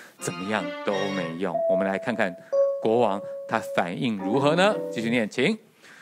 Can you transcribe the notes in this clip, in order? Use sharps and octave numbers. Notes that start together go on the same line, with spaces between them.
F3 D#6 F6
D4 D5
D3 C5 C#5 G#6 A#6
E5
C#5
C#4 D4 G4 C#5 G5
F3 C#4 D4 A#5 B5
D#4 F4 B4 D5
D3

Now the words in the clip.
怎么样都没用。我们来看看国王他反应如何呢？继续念，请。